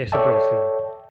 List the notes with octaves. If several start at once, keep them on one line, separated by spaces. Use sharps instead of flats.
A4 C#5 D5 E5 G5 A5